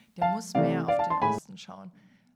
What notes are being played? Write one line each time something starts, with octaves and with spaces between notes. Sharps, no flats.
F5 A5
C3 E3 A3 D5 F5
D5 F5
F5 A5
A5 C6
A2 G#3 G#5 B5